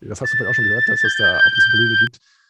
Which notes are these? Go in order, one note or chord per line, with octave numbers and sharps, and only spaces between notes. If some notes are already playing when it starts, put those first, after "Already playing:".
A6
G6